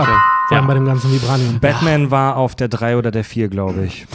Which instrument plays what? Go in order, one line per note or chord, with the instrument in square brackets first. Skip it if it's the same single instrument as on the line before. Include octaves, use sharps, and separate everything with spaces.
[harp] B5 C6 D#6 E6 F#6 A#6